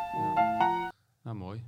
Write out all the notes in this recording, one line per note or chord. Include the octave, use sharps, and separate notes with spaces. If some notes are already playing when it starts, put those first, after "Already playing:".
Already playing: F5 A5
D#3 F#3
A2 F5 A5
F3 F#5 A#5